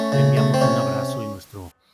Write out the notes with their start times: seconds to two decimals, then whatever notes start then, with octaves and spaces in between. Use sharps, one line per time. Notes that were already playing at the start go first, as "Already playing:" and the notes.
Already playing: A3 C#4
0.12 C#3
0.37 A3
0.54 C4
0.61 C3 C#4